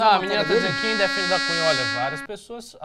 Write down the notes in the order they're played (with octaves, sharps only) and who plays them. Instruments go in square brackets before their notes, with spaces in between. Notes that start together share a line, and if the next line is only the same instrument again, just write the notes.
[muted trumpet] C#4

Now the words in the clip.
Não, uma a menina tá dele. dizendo quem defende da Cunha. Olha, várias pessoas